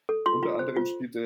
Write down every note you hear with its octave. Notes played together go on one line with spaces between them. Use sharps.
A4
F4 C6
F4
C5
F4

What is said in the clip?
Unter anderem spielte